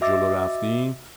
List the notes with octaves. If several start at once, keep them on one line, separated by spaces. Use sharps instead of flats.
F#4 D#5 E5 D6 E6 A6